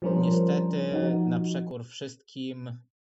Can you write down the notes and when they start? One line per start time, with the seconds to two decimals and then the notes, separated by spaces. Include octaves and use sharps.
0.02 F3 G3 C#4 D4 A#4 C5
0.92 F3 D#4 F#4